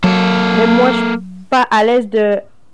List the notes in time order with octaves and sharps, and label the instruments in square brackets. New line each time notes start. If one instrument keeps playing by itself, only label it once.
[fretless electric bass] F#3 [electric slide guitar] A#3 A4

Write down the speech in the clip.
mais moi, je suis pas à l'aise de